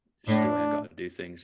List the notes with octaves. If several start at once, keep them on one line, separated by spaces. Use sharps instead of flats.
A2 D4